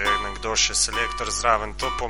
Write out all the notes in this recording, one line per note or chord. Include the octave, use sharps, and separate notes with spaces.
F#4 D5 B5 D6
F#4 D5 B5 D6
F#4 D5 B5 D6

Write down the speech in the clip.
je nekdo še selektor zraven, to po